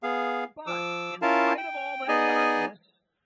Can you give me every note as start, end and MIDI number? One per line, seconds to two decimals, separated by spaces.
0.03 0.44 59
0.03 0.44 68
0.03 0.44 77
0.67 1.15 53
0.67 1.15 86
0.67 1.15 88
1.22 1.53 61
1.22 1.53 64
1.22 1.53 65
1.22 1.53 70
1.22 1.53 77
1.22 1.53 81
1.58 2.07 79
2.08 2.65 59
2.08 2.65 63
2.08 2.65 68
2.08 2.65 74
2.08 2.65 75
2.08 2.65 80